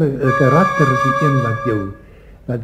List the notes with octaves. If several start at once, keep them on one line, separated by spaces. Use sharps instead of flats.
C#5 D6